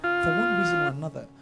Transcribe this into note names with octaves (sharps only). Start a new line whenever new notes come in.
F4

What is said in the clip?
for one reason or another,